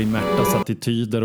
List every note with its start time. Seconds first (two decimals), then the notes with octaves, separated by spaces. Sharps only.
0.17 F#3 G#4 B4 D5
0.27 G3
0.38 F3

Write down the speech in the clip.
i Märtas attityder